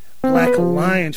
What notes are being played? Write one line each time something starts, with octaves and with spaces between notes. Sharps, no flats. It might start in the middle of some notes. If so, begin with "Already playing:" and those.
C4
B3
B4
F3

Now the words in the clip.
Black Alliance